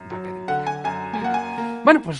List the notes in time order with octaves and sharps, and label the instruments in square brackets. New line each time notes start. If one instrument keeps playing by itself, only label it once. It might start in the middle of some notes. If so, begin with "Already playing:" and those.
Already playing: [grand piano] F#2
F#3
D3 F#5
G#5
F#2 G#5
G#5
A#3 F#5
G#5
A#3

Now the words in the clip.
va a caer en picado. Bueno, pues